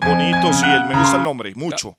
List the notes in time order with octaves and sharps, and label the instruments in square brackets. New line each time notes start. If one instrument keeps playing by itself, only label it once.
[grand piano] F2 G#5 G#6
G#5 G#6
C#3
F#5 F#6
C#3 A#5
C6